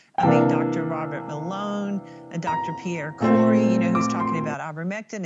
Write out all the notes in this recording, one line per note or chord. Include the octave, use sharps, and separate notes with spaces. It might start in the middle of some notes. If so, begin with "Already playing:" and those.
G5
C3 E3 A#3 D4 A5
A#5
A#2 A3 C4
D6
C6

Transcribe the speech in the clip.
I mean, Dr. Robert Malone, and Dr. Pierre Kory, you know, who was talking about ivermectin.